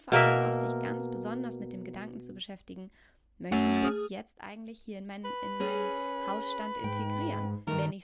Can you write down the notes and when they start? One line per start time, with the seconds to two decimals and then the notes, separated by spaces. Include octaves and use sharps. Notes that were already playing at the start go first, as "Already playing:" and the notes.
0.12 B2 A#3 A#4 E5
3.52 A3 C#4 F#4
3.83 G#4 D#6 F6
5.25 B4
5.60 C#4 G#4 A#4
6.84 G#2 G5
7.67 G2 D#3 A3 A#4